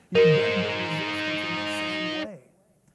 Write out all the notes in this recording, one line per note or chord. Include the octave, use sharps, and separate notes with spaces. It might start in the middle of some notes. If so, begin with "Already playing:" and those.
D#4 A#4 C5